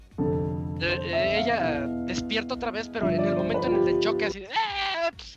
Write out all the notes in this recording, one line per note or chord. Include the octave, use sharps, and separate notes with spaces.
F1 F2 D3 A4
C5
E5
F5
E2 B2 B3 E4 F5
G2 D3 F3 E5
D5
C5
B4
F4
G4